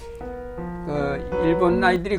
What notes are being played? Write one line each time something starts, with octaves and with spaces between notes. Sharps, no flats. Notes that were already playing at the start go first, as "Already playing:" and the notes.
Already playing: A#4
B3
F3
B3
F#3 B4
A#2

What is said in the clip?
그 일본 아이들이